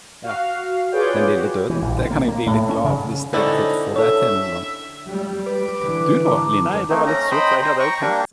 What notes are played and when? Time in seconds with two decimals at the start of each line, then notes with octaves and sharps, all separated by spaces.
0.24 F#4 F5
0.92 F4 G#4 B4 C#5 D5 G5
1.30 F#4 G4
1.70 E3
1.82 A#1
1.97 D3
2.11 A#3
2.28 A#3
2.46 A2
2.69 C#4
2.84 C#3
3.33 D3 C4 C#4 D#4 E4 D5
3.96 A4 C#5 E5
5.08 G3
5.46 B4 D6
5.80 D3 E3
6.24 A5 A#5 D6
6.90 A3 A#3 C4 D#4
7.07 C#4 A#5
7.31 C5 D#5 G5 B5
7.62 C5 G5 A#5
7.79 G5 A#5 C#6
8.02 G3 A#3 D4